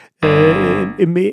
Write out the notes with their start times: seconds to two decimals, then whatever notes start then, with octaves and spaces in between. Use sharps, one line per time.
0.22 G1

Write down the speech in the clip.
äh, im